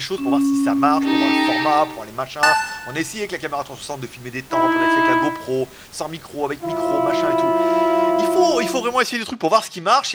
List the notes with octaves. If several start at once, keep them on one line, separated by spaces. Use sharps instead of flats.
C#4
D#4 G4 A4
A5 F#6 A6
D#4 E4
F#3 E4 F4